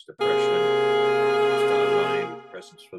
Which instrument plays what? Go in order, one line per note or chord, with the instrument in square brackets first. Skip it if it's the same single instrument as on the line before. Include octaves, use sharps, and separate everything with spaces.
[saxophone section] C3 A#3 G#4